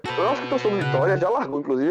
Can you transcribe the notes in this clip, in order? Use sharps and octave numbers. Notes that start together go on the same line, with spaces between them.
F#4 A4 B4 C5
C#3 F#5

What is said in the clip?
eu acho que o torcedor do Vitória já largou, inclusive.